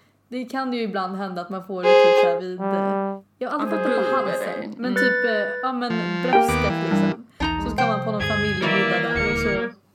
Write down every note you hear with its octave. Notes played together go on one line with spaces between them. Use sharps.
G#4 C5
G3
G#4 C5
B4 A6
F3
A#3 G4 G5
D#2 B3 D6
E3
G2
A#1 D#2 E3 D4 D#4 A#5
C3 F3 C5 G5
D2 G2 D3 G#4 G#6
D#3 E3 G3 A#3 D5 E5
D#1 D2 D3 C#7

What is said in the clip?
Det kan ju ibland hända att man får det typ så här vid... eh, Jag har aldrig fått det på boob, halsen. eller? Men Mm. typ, eh, ja men bröstet liksom. Så ska man på någon familjemiddag där och så,